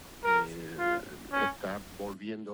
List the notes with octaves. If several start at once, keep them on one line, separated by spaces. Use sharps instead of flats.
A#4
F4
C#4